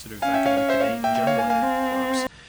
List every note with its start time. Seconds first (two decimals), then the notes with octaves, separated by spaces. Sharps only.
0.22 C#4 F5 G#5
0.34 E5 G5
0.46 C#5 F5
0.57 C#5 F5
0.69 C5 E5
0.80 C#5 F5
0.92 A#3
1.04 E5 G5
1.16 E5 G5
1.27 C#5 F5
1.39 F5 G#5
1.50 F5 G#5
1.62 C4